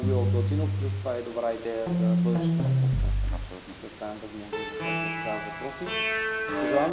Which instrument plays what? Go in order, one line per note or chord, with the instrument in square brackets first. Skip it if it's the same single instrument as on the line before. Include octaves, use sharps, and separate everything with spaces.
[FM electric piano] G2
[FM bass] F3
E3
C3
G1
[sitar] A4
E3
A3
G2